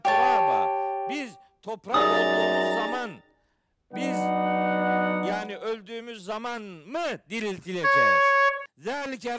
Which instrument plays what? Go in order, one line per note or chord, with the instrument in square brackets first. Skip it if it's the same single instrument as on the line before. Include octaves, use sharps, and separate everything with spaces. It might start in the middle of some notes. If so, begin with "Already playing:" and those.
[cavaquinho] G4 C#5 A5
[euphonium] F#2 [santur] G3 D#4 G#4 [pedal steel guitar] D5 D#6 [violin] A#5 A6
[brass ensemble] F#3 B3 D4 D#4 F#5
[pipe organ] C#5